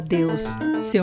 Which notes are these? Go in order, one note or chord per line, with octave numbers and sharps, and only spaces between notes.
E4
A3
A2
D#4
A3